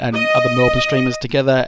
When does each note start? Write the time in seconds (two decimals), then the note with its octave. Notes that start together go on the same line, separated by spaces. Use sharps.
0.14 D#5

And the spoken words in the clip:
and other Melbourne streamers together,